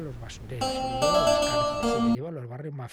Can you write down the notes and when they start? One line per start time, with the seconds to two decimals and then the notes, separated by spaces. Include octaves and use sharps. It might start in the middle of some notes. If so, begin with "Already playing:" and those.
0.61 C4
1.02 D4
1.14 E4
1.27 D4
1.42 D4
1.83 A#3